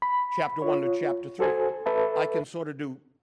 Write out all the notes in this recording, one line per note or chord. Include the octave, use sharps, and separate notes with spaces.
B5
F4 C#5
F#4 A4 C5 G#5
A4 B4 E5 A5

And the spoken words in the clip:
chapter 1 to chapter 3. I can sort of do